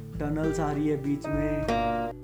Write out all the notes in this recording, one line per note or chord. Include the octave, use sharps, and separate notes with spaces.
D#4
A#2 A#3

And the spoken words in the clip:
टनल्स आ रही है बीच में,